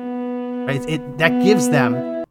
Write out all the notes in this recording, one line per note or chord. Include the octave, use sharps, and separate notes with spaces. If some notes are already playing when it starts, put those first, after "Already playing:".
Already playing: B3
B3
E4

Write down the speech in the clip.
Right? It, that gives them